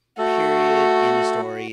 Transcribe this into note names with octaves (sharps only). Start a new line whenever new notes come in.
A3 F#4 A4